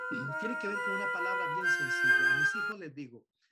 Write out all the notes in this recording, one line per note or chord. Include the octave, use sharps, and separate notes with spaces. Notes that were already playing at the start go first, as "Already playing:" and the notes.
Already playing: B4 F6
D#4
B4
B4
F4 G6
G#4
G#4 F6